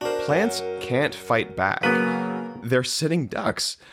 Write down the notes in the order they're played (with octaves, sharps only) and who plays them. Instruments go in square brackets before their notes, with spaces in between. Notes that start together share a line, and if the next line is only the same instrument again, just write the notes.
[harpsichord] D4 C5 [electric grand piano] F#4 A#4
[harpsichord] F#2
[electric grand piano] C#3 F#3 F#4 [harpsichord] A#3 [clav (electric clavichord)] B3 B4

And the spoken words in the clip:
plants can't fight back. They're sitting ducks.